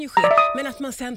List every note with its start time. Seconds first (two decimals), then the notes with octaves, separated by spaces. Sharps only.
0.17 A#5
0.24 D5
0.31 E5
0.38 D#6